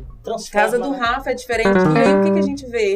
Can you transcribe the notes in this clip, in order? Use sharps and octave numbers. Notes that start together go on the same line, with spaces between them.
G3
F#3
D#3
A#3
G3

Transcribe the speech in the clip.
Transforma, Casa do né? Rafa é diferente. E aí o que, que a gente vê?